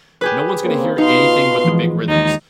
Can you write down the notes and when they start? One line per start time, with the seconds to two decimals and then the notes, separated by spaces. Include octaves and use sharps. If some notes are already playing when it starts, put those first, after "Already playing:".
0.21 G4 G#4 B4
0.63 C#3 A#3 C4
0.98 B2 D#4 F4 B4 F5 C6
1.64 E3 F3 G#3
2.06 D#2 D#4